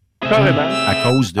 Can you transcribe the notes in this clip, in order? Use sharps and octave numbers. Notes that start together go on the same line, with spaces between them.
C3 A3 C4 G#4 E5
E6